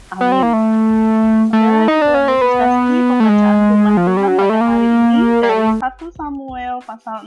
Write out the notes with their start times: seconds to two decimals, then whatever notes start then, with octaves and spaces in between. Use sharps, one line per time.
0.21 B3
0.32 C4
0.43 A#3
0.53 A3
1.53 A3
1.88 D#4
2.01 D4
2.14 C#4
2.28 C4
2.41 B3
3.20 A3
3.29 G#3
3.97 F3
4.07 F#3
4.17 G3
4.28 F#3
4.38 G3
4.49 A3
4.61 A#3
5.43 A#3
5.49 A3